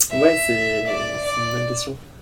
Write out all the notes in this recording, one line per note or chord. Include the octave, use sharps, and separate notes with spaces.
E5
D5
D5